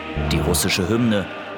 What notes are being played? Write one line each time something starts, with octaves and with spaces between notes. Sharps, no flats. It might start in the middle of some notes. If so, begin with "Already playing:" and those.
D2